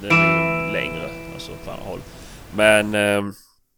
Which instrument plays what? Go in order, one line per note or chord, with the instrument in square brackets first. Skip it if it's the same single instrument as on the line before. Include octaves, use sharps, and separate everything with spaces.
[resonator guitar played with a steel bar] E3 [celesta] D7 E7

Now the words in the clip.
den är ju längre. Alltså andra håll. Men... ehm,